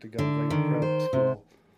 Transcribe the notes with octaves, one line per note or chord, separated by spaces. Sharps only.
D3
D#3
C5
C3